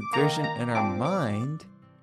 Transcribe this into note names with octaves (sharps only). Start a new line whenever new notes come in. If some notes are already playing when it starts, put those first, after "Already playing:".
Already playing: D6
D#3 A#3 A#5
A#5
A#2 F3 C4 D6
D6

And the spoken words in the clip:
vision in our mind